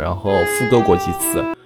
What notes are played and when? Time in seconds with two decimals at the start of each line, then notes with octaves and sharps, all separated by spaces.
0.27 G#4
0.74 G4
1.22 E4